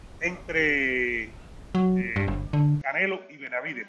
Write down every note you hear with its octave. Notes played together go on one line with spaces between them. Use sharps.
F#3
G2
G1
D3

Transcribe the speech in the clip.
entre eh, Canelo y Benavides?